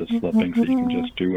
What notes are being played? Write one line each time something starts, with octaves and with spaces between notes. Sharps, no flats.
A#3
A3
A#3
C4
B3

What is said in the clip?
of slipping so you can just do